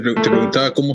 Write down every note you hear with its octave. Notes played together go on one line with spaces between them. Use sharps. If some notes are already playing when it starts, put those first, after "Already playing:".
A3
A#3
A3
G3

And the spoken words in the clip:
pre- te preguntaba cómo